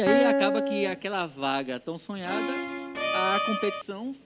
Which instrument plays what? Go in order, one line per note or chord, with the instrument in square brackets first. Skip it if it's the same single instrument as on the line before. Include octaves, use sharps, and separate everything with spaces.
[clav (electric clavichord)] C#4
[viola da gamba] C#4 F4
D5 D#5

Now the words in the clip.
aí acaba que aquela vaga tão sonhada, a competição